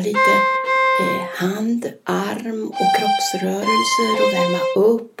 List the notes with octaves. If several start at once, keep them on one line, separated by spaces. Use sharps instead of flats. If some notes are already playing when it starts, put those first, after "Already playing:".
C5
C5
G5
C6
C5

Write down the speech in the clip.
lite Eh, hand, arm och kroppsrörelser och värma upp